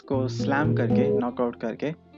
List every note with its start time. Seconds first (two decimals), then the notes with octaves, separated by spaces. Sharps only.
0.14 A#2
0.40 G#3 B3
0.64 A#2
0.90 G#3 B3